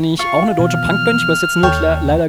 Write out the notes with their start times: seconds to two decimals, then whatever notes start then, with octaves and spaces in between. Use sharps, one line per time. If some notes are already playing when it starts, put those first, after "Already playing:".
0.19 F4 F5 C#6
0.59 B2 E3 F3 F6
1.63 D#2 A4 C#5 G5